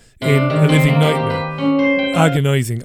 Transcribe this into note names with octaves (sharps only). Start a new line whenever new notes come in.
C3
D4
D#3
C4
A#3
G4
G4
B4
C#4
C5
G5
F4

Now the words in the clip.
in a living nightmare, agonizing.